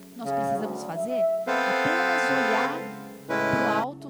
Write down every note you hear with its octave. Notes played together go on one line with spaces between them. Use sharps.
C#3
D2
E5
B3 C4 A4 B4 C5 F5
A2 G#3 C#4 E4 B4